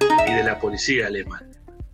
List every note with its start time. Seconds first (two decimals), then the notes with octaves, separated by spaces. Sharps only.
0.01 G#4
0.10 D#4
0.18 E5
0.27 F#5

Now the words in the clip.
y de la policía alemana.